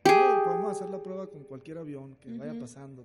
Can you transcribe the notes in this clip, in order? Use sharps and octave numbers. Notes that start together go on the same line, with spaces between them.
G4 G#4